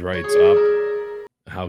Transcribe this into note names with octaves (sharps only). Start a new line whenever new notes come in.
C#5
G#4
D5
E5
A#4